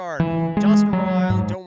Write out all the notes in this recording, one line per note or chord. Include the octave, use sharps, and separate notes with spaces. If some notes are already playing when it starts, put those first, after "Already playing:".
E3
G#3
F#3
G#2